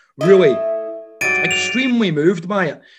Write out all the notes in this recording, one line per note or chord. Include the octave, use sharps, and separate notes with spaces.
A3 E4 D#5
G#2 F#3 G3 A6 D7 D#7
F7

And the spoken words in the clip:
really extremely moved by it.